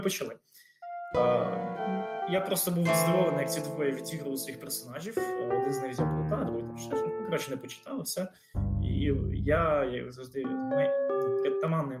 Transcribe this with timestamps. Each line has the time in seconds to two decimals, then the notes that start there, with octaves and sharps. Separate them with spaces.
0.82 F5
1.15 D#3 F#3 B4
1.47 A#2
1.79 A3 G5
2.22 G4
2.85 E3 A3 C5
5.17 F#4
5.50 G4
5.99 D#2
6.45 A#2
6.93 A4
8.55 G1 C#2 G2
10.44 C4
10.71 C#5
11.10 G4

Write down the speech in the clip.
почали. Я просто був здивований, як ці двоє відіграли своїх персонажів. Один з них взяв плута, другий там ще щось. Ну, коротше, не почитав все. І я, як завжди, ми, ну, притаманною